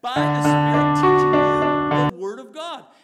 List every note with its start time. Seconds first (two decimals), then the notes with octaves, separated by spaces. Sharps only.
0.16 D3
0.45 D3
0.74 D4
1.03 F#4
1.33 D4
1.62 D4
1.91 D3